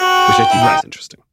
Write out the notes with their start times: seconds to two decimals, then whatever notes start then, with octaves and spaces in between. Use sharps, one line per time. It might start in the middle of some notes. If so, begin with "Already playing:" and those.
Already playing: F#4
0.08 G5
0.50 E4
0.62 D#4